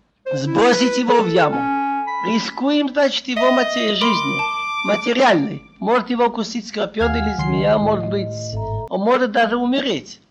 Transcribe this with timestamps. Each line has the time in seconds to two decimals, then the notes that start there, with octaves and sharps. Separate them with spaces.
0.26 C5
0.47 E4
0.72 B4
1.09 A4
1.52 C#4
2.07 B5
3.37 D#5 E5
4.01 A#4 B5 C6 D6
4.39 A5
7.01 D#2 G4 F5 F#5 G#5 F6 G#6
7.38 C#2 D#3 C6 C7
7.54 G4 D#5
7.82 A2
8.53 G#1 A4 E5 A#5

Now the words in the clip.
Сбросить его в яму. Рискуем, значит, его матери жизнью, материальной. Может его укусить скорпион или змея, может быть, он может даже умереть.